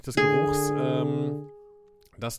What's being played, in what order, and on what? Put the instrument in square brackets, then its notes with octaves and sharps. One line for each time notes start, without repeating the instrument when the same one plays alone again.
[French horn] D3 [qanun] G#4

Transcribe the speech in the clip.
des Geruchs, ähm, dass